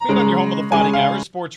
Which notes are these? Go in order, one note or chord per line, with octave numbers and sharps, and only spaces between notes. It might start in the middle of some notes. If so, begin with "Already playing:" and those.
Already playing: A#5
C#3 G#3
C#3 G#3 G#5
F5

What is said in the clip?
beat on your home of the Fighting Irish, Sports